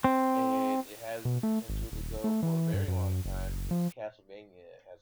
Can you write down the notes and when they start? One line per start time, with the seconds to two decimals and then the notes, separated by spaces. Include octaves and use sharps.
0.04 C4
1.25 B2
1.43 A3
1.69 G#1
1.92 D#1
2.24 A3
2.43 E3
2.73 G2
2.88 F#2
3.24 F#1
3.71 F3